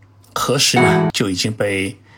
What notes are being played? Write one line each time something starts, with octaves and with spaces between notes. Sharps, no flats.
A2 E3 G#3 F#4 F#5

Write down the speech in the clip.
和食呢就已经被